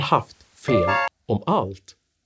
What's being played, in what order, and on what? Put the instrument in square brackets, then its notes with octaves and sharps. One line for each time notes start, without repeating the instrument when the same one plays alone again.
[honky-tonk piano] D5 D6 C7
[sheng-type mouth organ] C#5 F5 A5 [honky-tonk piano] A#5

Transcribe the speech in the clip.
haft fel om allt.